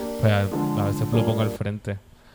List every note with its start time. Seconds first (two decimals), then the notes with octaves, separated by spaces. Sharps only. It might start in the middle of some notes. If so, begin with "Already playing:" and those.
Already playing: A#3 D4 G4
0.51 D3 F3 G#3
1.13 G3 A#3 D4 F4 G#4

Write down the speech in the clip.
pues a, a veces lo pongo al frente.